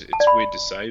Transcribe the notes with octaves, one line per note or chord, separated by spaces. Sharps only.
A5
D5
B5